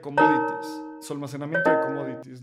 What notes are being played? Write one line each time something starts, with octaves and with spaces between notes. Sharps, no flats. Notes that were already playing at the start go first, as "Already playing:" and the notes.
D#4 A#4 C#5 A#5
C#5
C#4 E4 A#4 D#5